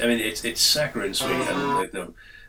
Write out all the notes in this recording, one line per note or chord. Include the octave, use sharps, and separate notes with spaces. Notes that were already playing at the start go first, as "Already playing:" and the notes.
B2
D#4
C#3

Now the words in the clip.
I mean, it's it's saccharine sweet, and like no,